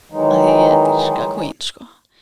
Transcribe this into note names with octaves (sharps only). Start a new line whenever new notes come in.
D#3 E3 F#3 G#3 D#4